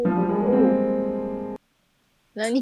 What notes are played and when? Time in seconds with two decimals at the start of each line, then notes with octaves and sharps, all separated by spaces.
0.05 F3
0.17 G3
0.29 G#3
0.40 A#3
0.52 C4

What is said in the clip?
おう。何？